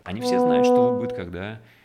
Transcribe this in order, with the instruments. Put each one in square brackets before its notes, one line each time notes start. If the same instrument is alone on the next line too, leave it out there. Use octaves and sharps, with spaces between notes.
[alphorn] B3